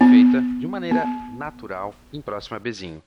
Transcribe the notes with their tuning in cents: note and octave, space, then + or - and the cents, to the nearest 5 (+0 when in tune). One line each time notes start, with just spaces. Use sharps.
B3 +15
B3 -15